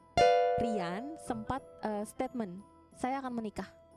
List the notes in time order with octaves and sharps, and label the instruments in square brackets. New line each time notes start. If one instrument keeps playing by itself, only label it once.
[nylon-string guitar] B4 D5 F5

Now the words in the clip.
Rian sempat eh, statement saya akan menikah